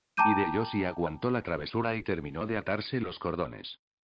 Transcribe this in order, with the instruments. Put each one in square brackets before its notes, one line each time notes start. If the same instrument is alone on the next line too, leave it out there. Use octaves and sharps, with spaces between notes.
[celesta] G5 A5 A#5 D6 G6 D#7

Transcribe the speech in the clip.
Y de Yoshi aguantó la travesura y terminó de atarse los cordones.